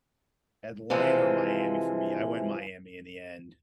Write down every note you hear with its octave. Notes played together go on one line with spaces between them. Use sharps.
C3 E3 F3 G#3